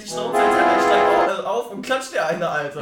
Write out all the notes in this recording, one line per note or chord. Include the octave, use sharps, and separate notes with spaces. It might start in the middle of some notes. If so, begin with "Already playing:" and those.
B2 E3
B3 C4 E4 F4 G#4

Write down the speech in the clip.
die Schnauze hältst, Alter, ich steig auf, äh, auf und klatsch dir eine, Alter.